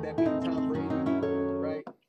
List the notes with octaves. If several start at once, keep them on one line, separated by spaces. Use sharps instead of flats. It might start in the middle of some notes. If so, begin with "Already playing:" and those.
Already playing: E2 D#3 A3
E4
C4 D#4
C4
C4
F#2 D#3 F#3 C#4
C4 D#4
C#4 E4
A4 C#5